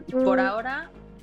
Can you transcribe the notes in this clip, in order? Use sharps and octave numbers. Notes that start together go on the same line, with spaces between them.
C4